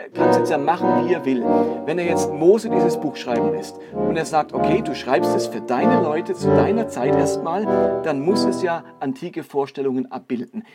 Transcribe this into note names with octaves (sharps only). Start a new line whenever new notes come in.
A#2 F#3 B3 D#4
A#2 F#3 B3 D#4
G2 D#3 F#3 A#3
G2 D#3 F#3 A#3
G2 D#3 F#3 A#3
G2 D#3 F#3 A#3
D#2 C#3 F3 G#3
D#2 C#3 F3 G#3
A#2 F3 A3 D4
A#2 F3 A3 D4
F#2 D3 G3
F#2 D3 G3
E2 B2 G3 B3 E4
E2 B2 G3 B3 E4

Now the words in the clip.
kann es jetzt ja machen, wie er will. Wenn er jetzt Mose dieses Buch schreiben lässt und er sagt, okay, du schreibst es für deine Leute zu deiner Zeit erstmal, dann muss es ja antike Vorstellungen abbilden.